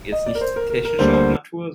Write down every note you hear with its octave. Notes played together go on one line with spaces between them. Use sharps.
D#5
D5
A#4
C5
A#4
A#4
A#4
D2 D3 G3 A#3 C5
C5